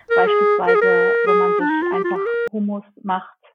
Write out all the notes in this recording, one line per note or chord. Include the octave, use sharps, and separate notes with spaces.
A#4
G#4
A#4
G#4
A#4
G#4
D4
D#4
F4
G4
F4
G4
A#4